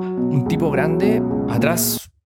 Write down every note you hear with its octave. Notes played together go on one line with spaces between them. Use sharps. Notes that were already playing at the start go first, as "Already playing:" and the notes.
Already playing: F#3
B2
C#2
F#3
B2
C#2
A#2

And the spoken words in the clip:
un tipo grande, atrás,